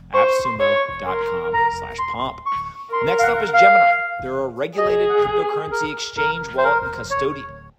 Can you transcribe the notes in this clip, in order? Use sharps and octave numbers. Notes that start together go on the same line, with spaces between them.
C5 C#6
C6
C#5
C#6
A#4 C6
A#5
C6
C#6
A#4 C6
F5
F#5
F5
G#4 D#5
F#5
G#5
A#4
A#4
C5
A#4
C#5